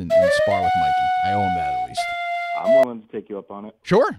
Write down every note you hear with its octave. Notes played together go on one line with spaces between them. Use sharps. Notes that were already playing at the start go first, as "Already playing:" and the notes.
E5
C#5
D5
D#5
F5
F#5
F5
E5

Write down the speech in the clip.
and, and spar with Mikey. I owe him that at least. I'm willing to take you up on it Sure.